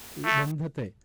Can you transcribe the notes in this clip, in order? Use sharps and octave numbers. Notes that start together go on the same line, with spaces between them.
A3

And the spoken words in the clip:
ഈ ബന്ധത്തെ